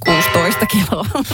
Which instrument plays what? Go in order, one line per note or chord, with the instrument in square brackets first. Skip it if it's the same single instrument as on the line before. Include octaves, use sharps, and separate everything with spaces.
[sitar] B2 G3 G#3 [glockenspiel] C6 B6